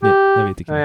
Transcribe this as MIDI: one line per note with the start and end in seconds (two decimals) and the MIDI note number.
0.03 0.46 67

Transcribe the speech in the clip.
Nee, dat weet ik Ah niet.